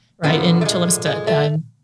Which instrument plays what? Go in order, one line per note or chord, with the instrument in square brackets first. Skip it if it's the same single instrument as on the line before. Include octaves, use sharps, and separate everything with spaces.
[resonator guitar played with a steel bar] F#2 D3 F3 B3
A3
G#3
G#3
A3